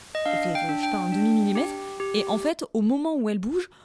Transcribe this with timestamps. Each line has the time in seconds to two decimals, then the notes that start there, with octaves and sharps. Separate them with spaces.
0.15 D#5
0.26 D4 F5
0.55 G5
0.69 D4
0.83 G5
1.12 D4
1.55 G4
2.00 G4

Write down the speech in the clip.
Elle fait je sais pas un demi millimètre et en fait au moment où elle bouge